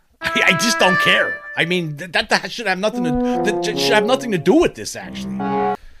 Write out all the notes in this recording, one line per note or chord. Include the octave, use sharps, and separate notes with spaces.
E4
D5
B3
F3
C#3
C2
C#3 C#4 F#5